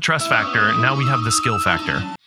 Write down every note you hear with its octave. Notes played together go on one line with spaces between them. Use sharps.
E4 E6
D#4 D#6
C#4
B3 C#6
A3 D#6
G#3
E4
D#4 D#6
C#6
E6
D#6
E6
D#6
E6
E4 A5
D#4
C#4
F#3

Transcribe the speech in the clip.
trust factor. Now we have the skill factor.